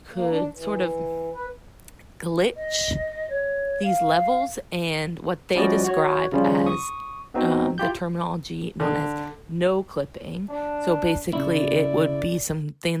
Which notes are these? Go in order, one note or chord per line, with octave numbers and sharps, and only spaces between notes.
A#3
D4
E3
B4
D#5
C#5
F5
F3 G3 C#4 F#4 D5 D#5
F#4 C#5
C#3 F3 G3 C#4 F4
C#6 D#6
B3 C4 D#4 F#4
E4 F4 G4 G6
D3
D4
C#3 E4 D5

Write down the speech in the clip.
could sort of glitch these levels and what they describe as um, the terminology known as no clipping. So basically, it would be something